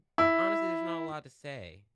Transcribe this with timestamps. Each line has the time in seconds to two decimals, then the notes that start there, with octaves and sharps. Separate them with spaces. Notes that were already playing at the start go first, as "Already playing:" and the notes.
0.18 E4